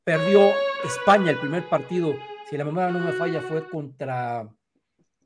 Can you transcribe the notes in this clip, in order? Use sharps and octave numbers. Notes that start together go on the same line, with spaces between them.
C#5
B4
G#4
F#4